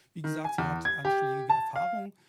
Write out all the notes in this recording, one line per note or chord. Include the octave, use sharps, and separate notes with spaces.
D#3
G#5
E2
G#6
G4
A5
F5